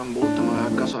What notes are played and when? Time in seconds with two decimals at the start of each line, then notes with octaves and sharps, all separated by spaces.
0.22 A2 D4
0.38 E3 A3 C4 F4
0.54 A2
0.70 E3 A3 C4 F4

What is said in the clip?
un busto, no le hagas caso